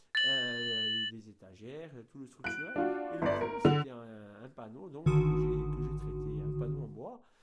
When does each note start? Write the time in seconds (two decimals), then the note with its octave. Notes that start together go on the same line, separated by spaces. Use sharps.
0.15 A6 F#7
2.44 F#6 D7
2.76 D4 F4 F#4
3.22 G1 D5
3.41 A#4
3.65 D3
5.06 G#1 D3 D#3 F#4 D#6